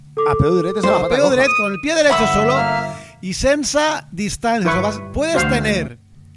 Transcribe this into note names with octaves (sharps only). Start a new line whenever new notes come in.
A4 D6
C5
D#6
G1 E5 F#5 B5 E6
A#3 F6
G1 G2 E4 B4 C#6
D2 E3 F#4 C5 F5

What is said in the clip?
A peu dret es a la a pata peu coja. dret, con el pie derecho solo y sense distancia. O sea, vas- puedes tener